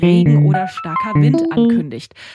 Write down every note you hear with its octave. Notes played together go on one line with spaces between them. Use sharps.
F3
D3
F#5
E6
C6
D3
E4
A#3